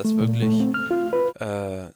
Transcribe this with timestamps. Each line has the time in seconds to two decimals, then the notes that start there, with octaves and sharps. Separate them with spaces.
0.05 A3
0.21 A#2
0.42 A3
0.60 C4
0.74 F6
0.91 F4
1.13 B4